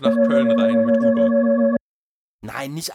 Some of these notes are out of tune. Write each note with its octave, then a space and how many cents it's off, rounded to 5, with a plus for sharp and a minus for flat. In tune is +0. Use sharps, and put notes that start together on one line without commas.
A#3 -5 C#5 +20